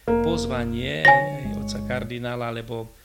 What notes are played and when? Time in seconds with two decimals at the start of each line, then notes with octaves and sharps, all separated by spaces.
0.08 F1 A#3
1.05 D3 C#5 G#5 A#6
1.43 G1 G#3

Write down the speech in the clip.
pozvanie aj oca kardinála, lebo